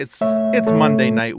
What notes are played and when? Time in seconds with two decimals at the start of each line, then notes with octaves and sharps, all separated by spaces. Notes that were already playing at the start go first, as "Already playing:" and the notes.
0.21 A3 C#5 E5
0.67 A3 A4 C#5